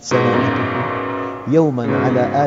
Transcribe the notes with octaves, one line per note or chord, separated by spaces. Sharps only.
G#2 B2
F#2 A#2
C#3
G#2 B2
G#2